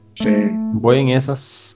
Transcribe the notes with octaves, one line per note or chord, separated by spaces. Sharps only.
A3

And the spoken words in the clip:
Sí. Voy en esas.